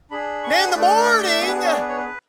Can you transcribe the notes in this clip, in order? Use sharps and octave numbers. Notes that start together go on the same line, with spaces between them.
D4 G#4 B5
C#6
G#5
F#5
B4
A3 D4 A4 D5
B3 D4 G#4 E5
B4
C#5
D5
B4
C#5
B4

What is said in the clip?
and in the morning,